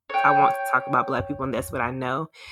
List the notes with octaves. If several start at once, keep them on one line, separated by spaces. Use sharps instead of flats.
C#5 G5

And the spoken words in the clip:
I want to talk about black people and that's what I know.